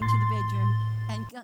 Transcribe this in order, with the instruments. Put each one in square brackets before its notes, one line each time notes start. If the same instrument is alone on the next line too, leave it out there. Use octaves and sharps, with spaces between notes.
[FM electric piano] A2 C6 A6